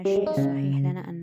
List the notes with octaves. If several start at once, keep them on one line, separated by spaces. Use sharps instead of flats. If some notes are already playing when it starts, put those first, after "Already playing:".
G3
G#3
D#4
C#3